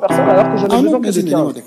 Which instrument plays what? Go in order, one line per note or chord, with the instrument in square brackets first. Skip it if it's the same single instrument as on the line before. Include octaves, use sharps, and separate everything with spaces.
[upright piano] C3 E3
C3 E3